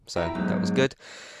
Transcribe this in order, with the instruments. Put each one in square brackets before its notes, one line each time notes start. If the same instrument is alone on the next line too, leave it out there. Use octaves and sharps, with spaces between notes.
[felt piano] E4 [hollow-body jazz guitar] G5 A#5
[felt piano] E2 G#2 [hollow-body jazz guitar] F#3 D#4